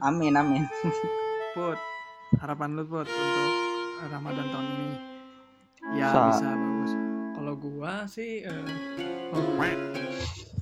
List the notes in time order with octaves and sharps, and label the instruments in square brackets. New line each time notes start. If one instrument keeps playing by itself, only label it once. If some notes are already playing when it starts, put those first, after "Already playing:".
[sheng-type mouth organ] D#6
G5
A4
E5
B5
[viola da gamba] F4 A#4
[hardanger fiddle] C4
[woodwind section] A3 C#4 E4
[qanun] C#4
G#5 B5
F3 F5 F#5
C#3 E4 F4
B4 F5
C4 C#5 G5 G#5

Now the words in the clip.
Amin amin. Put, harapan lu Put untuk Ramadan tahun ini. Ya Sa- bisa bagus. Kalau gua sih eh, oh belum.